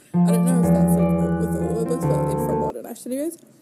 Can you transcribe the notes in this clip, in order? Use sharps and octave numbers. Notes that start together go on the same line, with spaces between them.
F3
D5
G#3
E2
D5
F#6
F4
C4
D2
A#3
A3